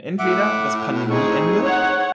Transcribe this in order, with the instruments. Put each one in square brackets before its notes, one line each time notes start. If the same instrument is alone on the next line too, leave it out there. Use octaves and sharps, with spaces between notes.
[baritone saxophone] A2 [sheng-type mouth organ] E5 F#5 D6
[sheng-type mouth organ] C4 D#4 C#6 [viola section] G#4
[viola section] C#5 F#5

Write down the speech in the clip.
Entweder das Pandemieende